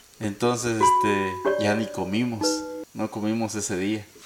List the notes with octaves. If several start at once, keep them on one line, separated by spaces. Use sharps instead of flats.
F#4 B5
D4 G4 C#5 D5
D#4 B4